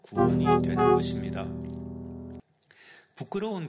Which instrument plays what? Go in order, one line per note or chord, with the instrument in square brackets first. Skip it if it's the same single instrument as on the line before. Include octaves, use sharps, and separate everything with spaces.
[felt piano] E2 B2 G3 B3 [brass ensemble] F4 G4
[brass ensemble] F#4 G#4
F#4 G#4